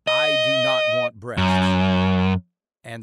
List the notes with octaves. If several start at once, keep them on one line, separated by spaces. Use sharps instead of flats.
D#5
F#2